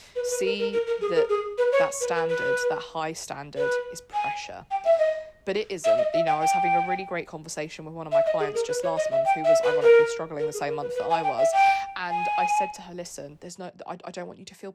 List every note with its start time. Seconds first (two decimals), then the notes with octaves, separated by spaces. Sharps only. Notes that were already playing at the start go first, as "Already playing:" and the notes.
0.16 B4
0.31 B4
0.44 A#4
0.59 A#4
0.73 A#4
0.87 A#4
1.01 G#4
1.15 A#4
1.29 G#4
1.58 B4
1.72 C#5
2.01 B4
2.15 B4
2.29 B4
3.57 B4
4.14 G#5
4.71 G5
4.85 E5
4.99 D#5
5.84 E5
5.98 D#5
6.13 E5
6.27 G5
6.41 G5
8.12 E5
8.26 D#5
8.40 G#4
8.55 A#4
8.68 B4
8.83 C#5
8.97 D#5
9.12 E5
9.25 G5
9.44 E5
9.64 B4
9.82 A#4
10.39 A#4
10.54 G#4
10.68 A#4
10.81 B4
10.95 B4
11.10 G#5
11.24 G5
11.38 E5
11.53 G5
12.10 G#5